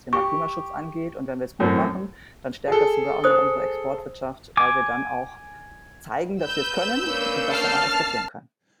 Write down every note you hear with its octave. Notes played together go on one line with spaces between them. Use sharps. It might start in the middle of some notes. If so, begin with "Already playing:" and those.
G4 C#6
F#2 A2 C4
G#4 A4
C5 D#6
G#5 D6
B4 E6 G6
A#3 C#4 D4
A5 F6 C7